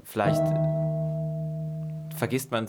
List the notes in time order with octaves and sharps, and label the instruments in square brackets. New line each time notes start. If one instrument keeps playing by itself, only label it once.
[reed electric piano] D#2 D#3 E5